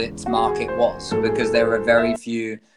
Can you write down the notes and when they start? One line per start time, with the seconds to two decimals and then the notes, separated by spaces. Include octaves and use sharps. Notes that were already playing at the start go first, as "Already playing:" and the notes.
Already playing: E2 C#3 G#3
0.26 F#4
0.36 G#4
0.47 G#4
0.68 C5
1.11 A2 F#3 A3 A4
1.27 G#4
1.41 A4
1.54 C5
1.98 E5